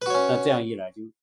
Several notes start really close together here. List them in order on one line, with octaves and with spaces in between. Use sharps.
B4 F#4 C#5 C#4